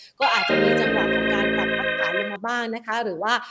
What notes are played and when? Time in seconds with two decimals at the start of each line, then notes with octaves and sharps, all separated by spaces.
0.22 F5 G#5 F6
0.49 D#2 C5 D#5
0.85 A1